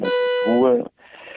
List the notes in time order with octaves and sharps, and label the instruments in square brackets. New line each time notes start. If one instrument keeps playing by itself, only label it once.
[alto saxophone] B4